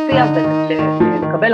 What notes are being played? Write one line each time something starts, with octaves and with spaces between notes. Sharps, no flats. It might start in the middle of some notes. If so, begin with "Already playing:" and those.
Already playing: D#4
D3
D#3
D#3
F3
D#3